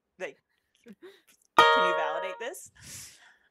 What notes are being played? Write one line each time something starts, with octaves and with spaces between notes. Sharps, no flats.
A#4 C#5 D#5 D#6